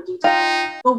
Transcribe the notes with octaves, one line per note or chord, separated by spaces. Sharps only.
D#4 F4 G5 A#5